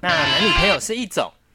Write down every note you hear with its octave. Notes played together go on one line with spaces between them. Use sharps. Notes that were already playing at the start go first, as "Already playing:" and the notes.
D4
F4
E4
F4
G4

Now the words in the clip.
那男女朋友是一种，